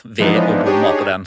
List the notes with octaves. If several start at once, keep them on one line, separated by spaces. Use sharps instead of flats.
E3 F3 G#3 B3 D4 D#4
D4 D#4 G4 G#4 C#5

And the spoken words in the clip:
Ved å bomme på den